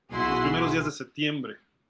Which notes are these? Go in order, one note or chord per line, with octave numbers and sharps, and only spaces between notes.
B1 E4 F#4 G#4 C6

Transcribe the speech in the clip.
los primeros días de septiembre,